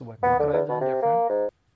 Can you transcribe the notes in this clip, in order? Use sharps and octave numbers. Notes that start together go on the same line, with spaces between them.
B3
D3
E2
B2
C3
A#3
G#2